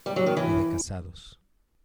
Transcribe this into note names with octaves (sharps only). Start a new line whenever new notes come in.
G3
F#3
D#3
E3